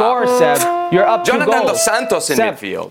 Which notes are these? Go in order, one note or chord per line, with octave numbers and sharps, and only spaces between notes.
B3
F4
F4
C4
E5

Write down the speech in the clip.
score, Seb. You're up two Jonathan goals. Dos Santos in Seb, midfield.